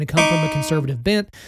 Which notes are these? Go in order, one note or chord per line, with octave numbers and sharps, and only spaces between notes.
D#4 B5 C#6 D6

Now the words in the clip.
to come from a conservative bent.